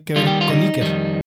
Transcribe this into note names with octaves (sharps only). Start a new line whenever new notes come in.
D#2 D#3 G3 F4
G4
F4
D#4
F2 D#3 G3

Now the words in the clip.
que ver con Iker.